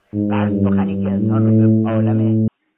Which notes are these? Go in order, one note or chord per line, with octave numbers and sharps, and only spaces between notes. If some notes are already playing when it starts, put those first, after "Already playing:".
G#2
G2
G2
A2
A2